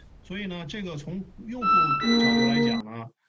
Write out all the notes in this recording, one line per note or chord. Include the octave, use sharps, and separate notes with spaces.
E6
A#3 B6